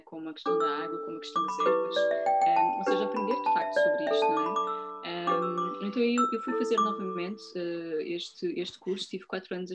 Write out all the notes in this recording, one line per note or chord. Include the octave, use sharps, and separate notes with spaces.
D4 A4 D6
E6
D6
B5
D6
E4 G4 B4
D5
E5
G5
G5
A5
D4 G4 B4
B5
B5
A5
E5
D5
D4 A4 E5
A5
D6
B5
D6
E6
D4 G4 B4 D6
E6
D6
E6
E4 A4
D6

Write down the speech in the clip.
Como a questão da água, como a questão das ervas, um, ou seja, aprender de facto sobre isto, não é? Um, então eu, eu, fui fazer novamente uh, este, este curso, tive quatro anos a